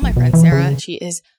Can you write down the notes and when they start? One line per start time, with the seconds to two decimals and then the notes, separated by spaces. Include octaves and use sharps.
0.02 A#1
0.17 B2
0.33 E3
0.52 C#3